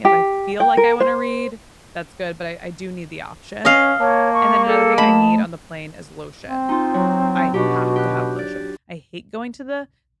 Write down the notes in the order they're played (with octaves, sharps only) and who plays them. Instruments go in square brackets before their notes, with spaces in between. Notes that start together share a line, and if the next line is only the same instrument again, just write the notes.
[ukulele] G4
G5
A#4
C5
[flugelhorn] C#4 [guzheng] D#5 F5
[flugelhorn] A#3 [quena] C#5 [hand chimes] A5
[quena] C#6
[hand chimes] G#4 [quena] A4
[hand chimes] A3 D#5 [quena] A5 [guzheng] B5
[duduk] C4
[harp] D#4 F4
F#3
[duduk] B2 [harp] D4 F#4 G4
[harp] G4 F#6
D5